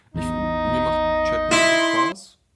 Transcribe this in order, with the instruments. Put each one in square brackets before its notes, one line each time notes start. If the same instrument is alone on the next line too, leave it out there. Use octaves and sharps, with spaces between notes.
[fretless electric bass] A1 E2 [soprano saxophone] D#4
[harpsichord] E4 [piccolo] C6